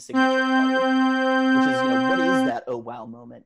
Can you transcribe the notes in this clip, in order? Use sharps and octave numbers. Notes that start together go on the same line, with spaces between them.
C4 G6